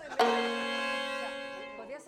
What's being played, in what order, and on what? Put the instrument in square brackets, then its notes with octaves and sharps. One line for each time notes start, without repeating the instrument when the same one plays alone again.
[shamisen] A#3 F#5 [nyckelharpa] C#4 C5